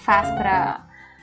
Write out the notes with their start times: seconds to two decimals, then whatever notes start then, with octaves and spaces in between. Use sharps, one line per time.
0.09 E1 E5
0.23 D2 C#3 F5
0.37 E1 F#5
0.52 C#3 F5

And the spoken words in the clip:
faz para